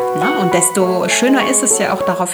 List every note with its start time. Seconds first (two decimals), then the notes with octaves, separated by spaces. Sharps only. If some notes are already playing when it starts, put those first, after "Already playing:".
Already playing: F#4 B4
0.22 F#5
0.52 B5
0.81 A3 C#5
1.11 G#5
1.26 G#3
1.41 C#6
1.70 F#3 A4
2.01 C#5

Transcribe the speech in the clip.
Ne? Und desto schöner ist es ja auch darauf